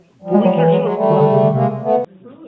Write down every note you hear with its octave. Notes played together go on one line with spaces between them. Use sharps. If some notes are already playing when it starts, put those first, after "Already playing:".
F3 G3
G#3
F#3
E3
F#3 G#3
F#3 G#3
G3 A3
D#3
D3
C#3
D3
C3 G#3 A#3
A3 B3